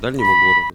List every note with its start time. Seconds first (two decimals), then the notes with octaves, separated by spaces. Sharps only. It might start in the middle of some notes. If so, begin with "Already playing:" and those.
0.21 B5